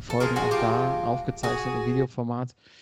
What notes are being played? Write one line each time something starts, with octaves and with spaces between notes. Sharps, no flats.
A4
D3 F3 G#3 G#4 A#4
F#4 G#4
F4 G4
F#4 G#4